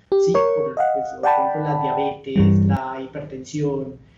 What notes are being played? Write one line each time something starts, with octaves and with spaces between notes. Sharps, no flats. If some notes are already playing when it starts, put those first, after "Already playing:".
G4
A#4 C#5 C#6
D#5 F5 F#5
D5 F#5 G5 A5 B5
G2 E3 G3